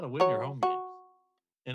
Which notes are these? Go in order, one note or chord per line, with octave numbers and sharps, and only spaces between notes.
F#3 C#5
F#4